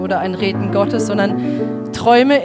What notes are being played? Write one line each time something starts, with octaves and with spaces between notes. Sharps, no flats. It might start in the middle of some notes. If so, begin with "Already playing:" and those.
Already playing: F#2
C#4
F#3
A2
A1
F4
D4
A3
B2
B2
D4
A3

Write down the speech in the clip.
oder ein Reden Gottes, sondern Träume